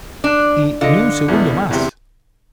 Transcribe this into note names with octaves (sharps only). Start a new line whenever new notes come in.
D4
D3 F4 D#5
E2 B2
E2 C3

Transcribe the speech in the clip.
Y ni un segundo más.